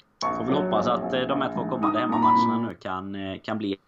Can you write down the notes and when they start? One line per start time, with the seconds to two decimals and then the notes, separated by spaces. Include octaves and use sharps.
0.22 A#1 C#6
0.49 F#3
0.76 A#1
1.02 A#1
1.29 A#1
1.56 G#2
1.82 D#4 D#6
2.09 A#2 A#5
2.22 B5
2.35 A#2